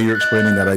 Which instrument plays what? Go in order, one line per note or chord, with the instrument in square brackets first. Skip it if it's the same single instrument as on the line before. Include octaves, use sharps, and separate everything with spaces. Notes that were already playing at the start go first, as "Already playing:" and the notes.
[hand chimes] A6
F#6
D#5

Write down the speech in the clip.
you're explaining that, I